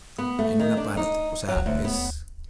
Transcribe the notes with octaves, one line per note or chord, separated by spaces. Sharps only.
B3
A3
D#3
D4
D#4
F#3
D2
B3